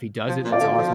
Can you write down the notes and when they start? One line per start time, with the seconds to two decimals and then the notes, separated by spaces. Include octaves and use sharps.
0.28 F3
0.44 A#2
0.52 D5 F5
0.60 D3
0.77 F3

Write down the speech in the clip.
he does it, that's awesome.